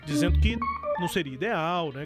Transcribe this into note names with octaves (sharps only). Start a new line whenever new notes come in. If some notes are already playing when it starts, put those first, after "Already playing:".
D4
D2
A#3
C#6
D5
A5